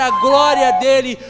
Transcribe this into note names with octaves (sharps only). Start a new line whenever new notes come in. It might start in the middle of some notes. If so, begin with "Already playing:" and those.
C6
G#5
F#5